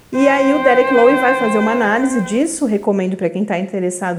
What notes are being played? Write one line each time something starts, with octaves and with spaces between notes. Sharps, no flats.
C5 G5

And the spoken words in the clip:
E aí o Derek Lowe vai fazer uma análise disso, recomendo para quem está interessado,